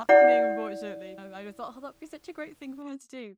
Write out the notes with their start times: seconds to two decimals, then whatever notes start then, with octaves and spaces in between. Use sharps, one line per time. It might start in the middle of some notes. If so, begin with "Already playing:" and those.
0.09 E4 D5 F#5